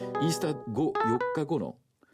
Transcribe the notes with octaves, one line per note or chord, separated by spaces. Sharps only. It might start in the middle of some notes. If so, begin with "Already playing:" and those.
Already playing: B2 G3 B3
G#4
G#4
A4
B4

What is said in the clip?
イースター後4日後の、